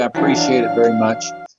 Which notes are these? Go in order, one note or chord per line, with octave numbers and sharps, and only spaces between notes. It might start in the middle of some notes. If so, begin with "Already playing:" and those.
E3 F#3 D4 F5